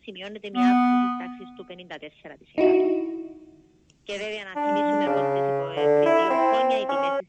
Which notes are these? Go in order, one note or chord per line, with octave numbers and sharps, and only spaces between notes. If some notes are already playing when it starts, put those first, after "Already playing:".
B3
D#4 E4 F#4
D4
C#3
D3
E4
C4
C#4